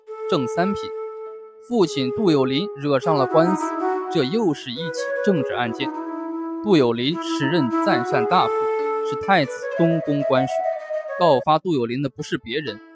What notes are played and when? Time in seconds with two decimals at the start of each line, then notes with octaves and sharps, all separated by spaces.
0.08 A4
1.84 A4
1.89 G#4
3.01 G#4
3.16 F#4
3.30 E4
3.44 D#4
3.60 E4
3.80 F#4
4.77 B4
4.97 C#5
5.16 B4
5.36 G#4
5.51 F#4
5.65 E4
5.79 D#4
5.94 E4
7.12 E4
7.27 E4
7.41 D#4
7.55 E4
7.70 E4
7.90 F#4
8.09 G#4
8.30 A4
9.46 B4
9.62 C#5
9.76 E5
9.90 D#5
10.05 D#5
10.20 E5
10.35 F#5
10.49 E5
10.64 D#5
10.79 D#5
10.93 D#5
11.08 C#5